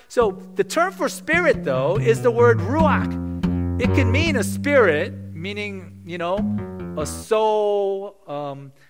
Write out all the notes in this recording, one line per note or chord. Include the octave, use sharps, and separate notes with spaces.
F#3
F3
F3
C#3
C3
B2
A2
G2
F#2
F2
F2
F#2
G2
G#2
F#2
F2
E2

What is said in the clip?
So the term for spirit, though, is the word ruach. It can mean a spirit, meaning, you know, a soul, um,